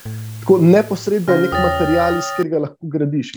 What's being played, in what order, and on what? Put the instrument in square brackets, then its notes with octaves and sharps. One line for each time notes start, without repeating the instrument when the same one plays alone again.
[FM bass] A2
[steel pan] C#3 F4 C5 [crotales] F6 A#6
[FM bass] E2 [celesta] C#5 G5 [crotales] D#6 A6